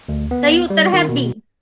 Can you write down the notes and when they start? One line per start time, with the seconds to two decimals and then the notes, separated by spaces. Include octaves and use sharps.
0.09 D2
0.31 B3
0.70 G3
0.93 D#3
1.09 B2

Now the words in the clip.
सही उत्तर है बी